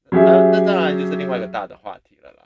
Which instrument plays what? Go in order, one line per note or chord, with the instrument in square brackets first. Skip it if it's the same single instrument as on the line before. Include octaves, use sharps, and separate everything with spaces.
[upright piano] F#3 C#4 G4 G#4 E5